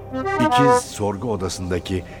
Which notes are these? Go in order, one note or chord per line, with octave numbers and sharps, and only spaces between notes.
C4
G4
D#4
B3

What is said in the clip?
İkiz sorgu odasındaki